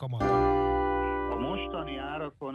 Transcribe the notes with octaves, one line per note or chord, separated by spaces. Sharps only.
B1 D4 F4 G4 B4 D5 F5